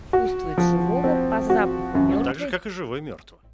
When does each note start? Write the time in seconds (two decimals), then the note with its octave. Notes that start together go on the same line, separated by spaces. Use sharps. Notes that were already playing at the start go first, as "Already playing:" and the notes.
0.13 F#4
0.58 F3
1.04 C4
1.50 F#4
1.95 F#2